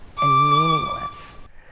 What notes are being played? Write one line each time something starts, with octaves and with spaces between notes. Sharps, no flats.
D6